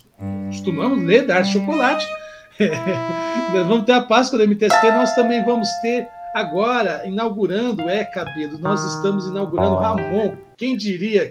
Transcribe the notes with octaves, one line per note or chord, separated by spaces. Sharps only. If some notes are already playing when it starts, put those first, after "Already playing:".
G2
C#4
G3
D#5
E4
E5 F5 A5
F5
G#5
D#3
F#2
G4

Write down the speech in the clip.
costumamos ler, dar chocolate. Nós vamos ter a Páscoa do MTST, nós também vamos ter agora, inaugurando, é, Cabelo, nós estamos inaugurando Ramon. Quem diria?